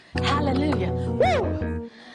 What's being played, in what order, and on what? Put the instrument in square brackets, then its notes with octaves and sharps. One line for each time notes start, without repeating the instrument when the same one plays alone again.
[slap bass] F2 [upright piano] B2
[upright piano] A#3
F#3
B2
B2
A#3
[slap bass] F2 [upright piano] F#3
[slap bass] F2 [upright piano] D#4
[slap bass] E2 [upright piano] A#3